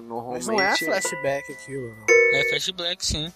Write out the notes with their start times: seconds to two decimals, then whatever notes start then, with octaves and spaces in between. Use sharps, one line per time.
0.58 B6
1.05 C5 B5
2.08 F#4 A#4 B4 A6 C#7